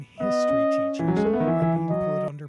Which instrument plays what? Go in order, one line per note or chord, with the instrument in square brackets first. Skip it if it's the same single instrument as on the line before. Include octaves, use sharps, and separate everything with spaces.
[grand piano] B3 [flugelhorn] D#5
[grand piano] C#4
E3
F#3
G#3
A3
[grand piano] B3 [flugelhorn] E5
[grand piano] D#3
E3
E3
E3
[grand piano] F#3 [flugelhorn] D#5